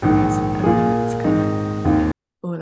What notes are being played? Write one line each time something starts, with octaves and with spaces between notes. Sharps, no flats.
A#1 G#2 D#3
A#2 A#3 G#4
G#2 D#3 C4 D#4
D#2 D#3 C4 F4